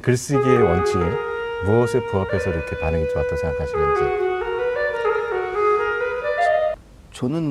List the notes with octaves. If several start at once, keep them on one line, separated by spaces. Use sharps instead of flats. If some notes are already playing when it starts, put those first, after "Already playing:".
G#4
G#4
F#4
G#4
A#4
D5
B4
G#4
F#4
F#4
A#4
B4
D5
A#4
G#4
A#4
F#4
G#4
A#4
B4
B4
D5
F5
D#5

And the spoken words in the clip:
글쓰기의 원칙에 무엇에 부합해서 이렇게 반응이 좋았다고 생각하시는지. 저는